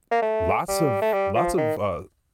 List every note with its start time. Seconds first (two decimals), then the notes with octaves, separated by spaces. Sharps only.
0.11 A#3
0.22 A3
0.68 G3
1.02 A3
1.13 G3
1.35 F3
1.57 D#3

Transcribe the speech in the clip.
lots of lots of uh,